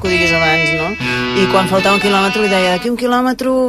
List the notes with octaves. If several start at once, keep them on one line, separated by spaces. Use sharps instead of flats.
E4
B2
A4 A5
F#5 B5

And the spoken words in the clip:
que ho diguis abans, no? I quan faltava un quilòmetre li deia, d'aquí un quilòmetre,